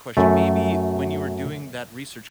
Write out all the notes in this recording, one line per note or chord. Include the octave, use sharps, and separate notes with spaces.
F#2 A3